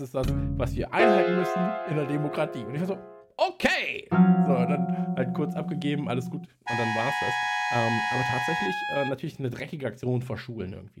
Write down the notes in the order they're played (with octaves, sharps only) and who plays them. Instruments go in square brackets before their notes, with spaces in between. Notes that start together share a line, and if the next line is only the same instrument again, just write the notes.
[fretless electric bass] E1 C#3
[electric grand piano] F4 G#4 C5 E5 F#5
[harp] F3 F#3 C#4 F5
[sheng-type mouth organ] F#5 A#5 B5 [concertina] G#5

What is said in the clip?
ist das, was wir einhalten müssen in der Demokratie. Und ich war so, okay! So, dann halt kurz abgegeben, alles gut und dann war es das. Ähm, aber tatsächlich äh, natürlich eine dreckige Aktion vor Schulen irgendwie.